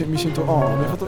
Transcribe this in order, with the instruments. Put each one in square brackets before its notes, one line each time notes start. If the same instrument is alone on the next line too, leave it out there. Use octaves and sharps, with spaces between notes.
[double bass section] C#3 [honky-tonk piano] F4
[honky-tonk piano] C#4
C#5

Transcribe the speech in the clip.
mi sento. Oh, mi, ha fatto-